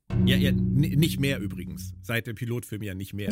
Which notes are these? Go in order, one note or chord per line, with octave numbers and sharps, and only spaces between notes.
A#1 F#2